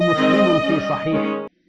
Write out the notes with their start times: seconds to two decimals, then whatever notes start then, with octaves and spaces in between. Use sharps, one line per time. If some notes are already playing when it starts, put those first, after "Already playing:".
Already playing: D#5
0.15 D#3 G#3 C4
0.62 C#4
0.67 G3
1.10 D#3 G#3 C#4